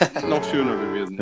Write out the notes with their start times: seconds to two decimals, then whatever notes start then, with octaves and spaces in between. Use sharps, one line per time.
0.23 F#2 G#4
0.41 A4
0.59 D3 G4
0.78 E4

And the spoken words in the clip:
noch schöner gewesen.